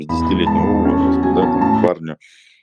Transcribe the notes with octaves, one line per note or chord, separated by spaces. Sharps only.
E2 B5
G#3
E2 A5
E2
C#4
F#3
F#3 G#5
C#4 A5
A2 A5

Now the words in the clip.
с 10-летнего возраста, да, там парню